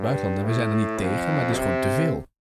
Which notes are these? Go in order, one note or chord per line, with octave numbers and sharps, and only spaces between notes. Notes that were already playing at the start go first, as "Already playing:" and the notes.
Already playing: G2
A2
F2
C3